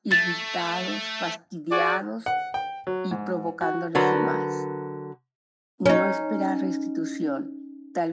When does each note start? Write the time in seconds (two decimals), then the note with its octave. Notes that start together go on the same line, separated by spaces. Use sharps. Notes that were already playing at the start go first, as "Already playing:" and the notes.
0.12 A3 A6
1.71 F#4 G#4 D5
2.26 F#5
2.54 G5
2.87 F#3
3.11 G#2
3.61 F#4
3.95 D3 F#3 F#4 A#4 B4
5.86 C#4 D#4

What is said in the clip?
irritados, fastidiados y provocando a los demás. No esperar restitución. Tal